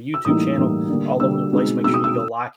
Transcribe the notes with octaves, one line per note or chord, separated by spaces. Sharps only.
E6
A2 E3 G3 A#3 D#4 D#6
A2 E3 G3 A#3 D#4
D3 G3 A#3
D3 G3 A#3 E6
B2 G#3 C4 D#4
B2 G#3 C4 D#4 E6
D#6
E6